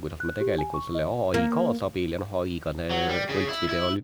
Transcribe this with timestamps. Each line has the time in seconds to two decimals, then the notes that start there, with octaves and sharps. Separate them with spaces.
0.20 F#6
0.41 G4
0.58 G#5
0.74 C#6
0.95 D#5
1.34 A#3
2.91 F#3
3.09 G3
3.29 C#3
3.49 E4
3.69 E4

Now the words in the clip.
kuidas me tegelikult selle ai kaasabil ja noh, ai-ga võltsvideo oli